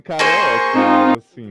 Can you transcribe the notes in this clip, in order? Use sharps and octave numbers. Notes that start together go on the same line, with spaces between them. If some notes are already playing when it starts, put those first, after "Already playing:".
A#3 G#4 C5 C#6
C4 D#4 F4